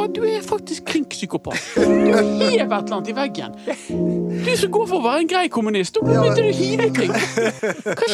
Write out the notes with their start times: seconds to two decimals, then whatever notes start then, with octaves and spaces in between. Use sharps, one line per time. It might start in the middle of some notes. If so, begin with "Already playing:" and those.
Already playing: F#3 C#4 F4
1.77 G#3 C#4 F4 G#4
3.89 F3 A#3 D#4 G#4
5.99 C3 F3 C4 D#4 G#4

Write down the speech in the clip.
hva, du er faktisk klink psykopat. Du hever et eller annet i veggen. Du som går for å være en grei kommunist, og nå begynte du å hive ting! Hva